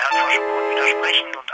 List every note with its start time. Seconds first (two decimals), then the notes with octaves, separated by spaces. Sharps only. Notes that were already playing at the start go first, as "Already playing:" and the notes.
0.11 E4 C5 D5 A5
0.34 G#4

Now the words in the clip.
Herrn Foschepot widersprechen und